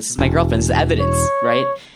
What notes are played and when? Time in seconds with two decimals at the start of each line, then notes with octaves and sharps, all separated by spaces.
0.19 E1
1.00 C#5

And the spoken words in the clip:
this is my girlfriend, this is evidence, right?